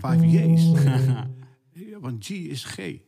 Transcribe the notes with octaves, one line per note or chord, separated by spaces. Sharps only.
E3
E3
E3
E3
C#3
C3